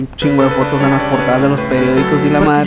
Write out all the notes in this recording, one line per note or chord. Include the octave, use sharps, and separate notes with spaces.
C#3 B4
C#3 A4
B4
D4
G3 C#5
C#3 D5
C#5
C#3 B4
A2 C#5
A2 B4
C#4 B4
F#3 A4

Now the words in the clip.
un chingo de fotos en las portadas de los periódicos y la Porque madre.